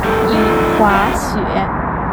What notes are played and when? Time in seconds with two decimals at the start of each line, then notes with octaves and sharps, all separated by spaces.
0.04 A2 G3 A4
0.34 D#4 F4
0.90 F#4 F5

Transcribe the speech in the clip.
y hua xue.